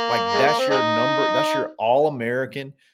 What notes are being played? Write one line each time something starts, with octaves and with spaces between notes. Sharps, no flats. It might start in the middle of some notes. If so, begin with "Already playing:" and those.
Already playing: A#3
G#3
A#3
C4
G#3 C4 D#4